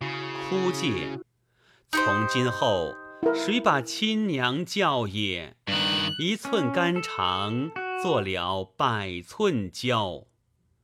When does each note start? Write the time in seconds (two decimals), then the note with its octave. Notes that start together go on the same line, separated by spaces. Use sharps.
0.01 C#3 E4 F#4
1.93 D#4 G4 C5
3.23 E4 A#4
5.68 G2 D#3 F#6
6.45 C#4
6.96 A4
7.76 F#4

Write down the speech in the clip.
哭借。从今后谁把亲娘叫也？一寸肝肠做了百寸胶。